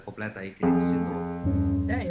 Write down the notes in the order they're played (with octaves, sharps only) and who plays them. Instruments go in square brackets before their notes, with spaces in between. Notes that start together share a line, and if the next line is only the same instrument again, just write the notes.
[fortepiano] F2 [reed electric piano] G#4
[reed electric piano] E2 G2 C#4